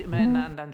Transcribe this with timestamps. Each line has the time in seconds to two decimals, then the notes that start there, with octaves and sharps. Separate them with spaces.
0.12 A#2
0.19 A3
0.25 B3